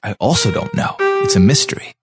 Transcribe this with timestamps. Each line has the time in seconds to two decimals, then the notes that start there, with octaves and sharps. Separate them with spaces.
0.35 A#4
0.99 G4